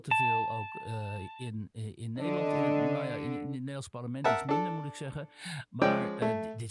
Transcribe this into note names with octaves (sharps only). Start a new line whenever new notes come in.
A5
D3 D4 D#5
A#4 E5 F#5 A5
D4 A4
F3 G#3 C#4 D5 G5
A3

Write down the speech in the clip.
te veel ook uh, in, in Nederland. In het, nou ja, in, in het Nederlands parlement iets minder, moet ik zeggen. Maar uh, dit